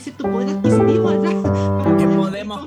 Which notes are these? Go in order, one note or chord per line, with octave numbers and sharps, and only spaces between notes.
G3 G4
A2 B4
A4
G4
A4
G3
G2
E3 G3